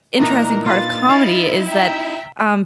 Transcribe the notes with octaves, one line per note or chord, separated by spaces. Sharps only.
A#2 E3 D4 D#4 A#4 A#5
F4 B4 A6
D#4 E4 F5
E5 G5 A#5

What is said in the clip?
interesting part of comedy is that um,